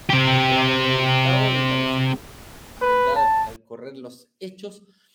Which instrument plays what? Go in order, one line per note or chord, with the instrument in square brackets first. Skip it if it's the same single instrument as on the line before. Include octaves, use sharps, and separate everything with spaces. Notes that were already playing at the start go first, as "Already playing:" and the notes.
[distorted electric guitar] C4 G4
[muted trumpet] B4
A5